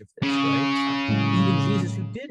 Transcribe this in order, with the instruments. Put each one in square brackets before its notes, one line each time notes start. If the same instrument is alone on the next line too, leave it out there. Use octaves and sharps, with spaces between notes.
[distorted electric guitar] C#3
[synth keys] A2 F#3 G#3